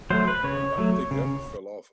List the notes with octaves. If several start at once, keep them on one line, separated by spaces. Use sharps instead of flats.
F#3 A3 C5
B4
C#3 C#5
F#3 A3
C#3